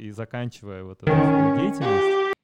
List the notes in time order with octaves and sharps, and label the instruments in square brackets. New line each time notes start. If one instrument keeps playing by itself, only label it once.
[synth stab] D#3 [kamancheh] C#4
[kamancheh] G4